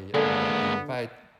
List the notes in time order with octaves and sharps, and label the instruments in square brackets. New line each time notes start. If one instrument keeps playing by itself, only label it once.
[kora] D3 [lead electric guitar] G#3 A#3 [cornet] B3